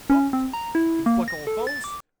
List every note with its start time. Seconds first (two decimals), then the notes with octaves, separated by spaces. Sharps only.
0.10 C#4
0.33 C4
0.53 A#5
0.75 E4
1.06 A#3
1.28 A#6
1.47 A4
1.67 A6
1.84 D6